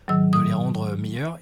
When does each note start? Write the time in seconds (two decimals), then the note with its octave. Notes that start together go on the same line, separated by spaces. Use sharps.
0.08 G#2 D#3 F#3 E6
0.33 D#6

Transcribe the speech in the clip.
de les rendre meilleurs.